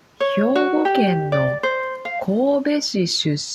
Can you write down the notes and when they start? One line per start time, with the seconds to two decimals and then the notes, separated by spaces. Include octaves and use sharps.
0.20 C#5
0.55 F#4
0.85 G4
1.32 D5
1.63 C5
2.05 F5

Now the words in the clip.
兵庫県の神戸市出